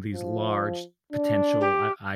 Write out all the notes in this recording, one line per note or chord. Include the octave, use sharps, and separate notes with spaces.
F3
D4
G4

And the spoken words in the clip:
these large potential I, I,